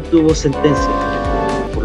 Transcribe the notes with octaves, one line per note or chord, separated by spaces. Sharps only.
C#2 C#3 F#4 B4 C5 D5
A1 A#3 A5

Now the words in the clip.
tuvo sentencia, por